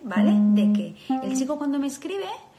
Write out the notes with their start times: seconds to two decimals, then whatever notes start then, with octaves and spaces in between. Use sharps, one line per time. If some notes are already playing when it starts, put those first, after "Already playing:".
0.16 G#3
1.10 C4